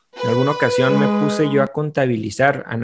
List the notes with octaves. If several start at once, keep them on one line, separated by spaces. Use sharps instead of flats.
B4
G#3